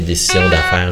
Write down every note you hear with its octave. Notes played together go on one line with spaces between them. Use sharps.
F#4
G4
F#4